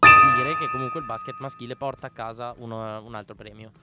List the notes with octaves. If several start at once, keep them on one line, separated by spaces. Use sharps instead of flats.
D#6 A6 D7 E7